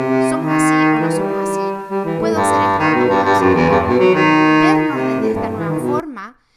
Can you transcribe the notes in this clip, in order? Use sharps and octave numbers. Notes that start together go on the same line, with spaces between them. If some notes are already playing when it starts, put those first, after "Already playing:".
Already playing: C3
D#3
E3
G3
G3
E3
A2
G2
D#3
B2
G2
G2
F#2
E2
G2
B2
F#3
D#3
C3
A2
G2
E3
D#3
B2